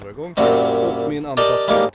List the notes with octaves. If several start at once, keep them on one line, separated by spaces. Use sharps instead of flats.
F#2 A#2 F#3 G3 C4
G4 A#4 D5 D#5 G5 A5
G3 G#3 A#3 D#4 G4